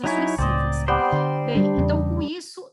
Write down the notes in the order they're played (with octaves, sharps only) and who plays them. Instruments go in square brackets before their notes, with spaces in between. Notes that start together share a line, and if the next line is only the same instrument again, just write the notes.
[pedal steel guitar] F#3 D#4 E4 [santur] C#5 G#5 A#5
[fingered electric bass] C#2 A2 [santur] C4 C5 D#5 [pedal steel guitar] D5
[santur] G3 B3 G4 [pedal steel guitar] C5 D5 G5
[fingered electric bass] D3 [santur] C6
[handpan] G3 D4
[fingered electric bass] E2 C#3